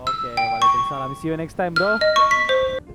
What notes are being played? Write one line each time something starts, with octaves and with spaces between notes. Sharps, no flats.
E6
G5
C#6
F6
D#5
C#6
B6
C5